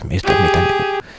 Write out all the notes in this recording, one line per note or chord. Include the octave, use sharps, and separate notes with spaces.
G4 G#4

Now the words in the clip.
mistä, mitä niin kuin